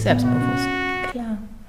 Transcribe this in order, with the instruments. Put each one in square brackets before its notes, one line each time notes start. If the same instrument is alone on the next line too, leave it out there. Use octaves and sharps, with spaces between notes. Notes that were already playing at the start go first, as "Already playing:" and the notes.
Already playing: [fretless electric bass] A2
B3
[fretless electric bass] B2 [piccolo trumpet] F#4
[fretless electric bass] C#4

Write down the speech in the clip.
selbstbewusst. Klar.